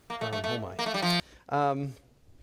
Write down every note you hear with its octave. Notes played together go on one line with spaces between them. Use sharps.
A#3
A3
A3
A3
A#3
A3
G3
F3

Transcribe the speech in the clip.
Um, oh, my. Um,